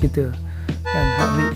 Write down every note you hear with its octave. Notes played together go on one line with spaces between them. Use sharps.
B4 A5
A3 D#4 C#6
A#4